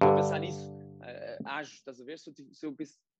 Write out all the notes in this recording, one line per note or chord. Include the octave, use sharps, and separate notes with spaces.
G2 D3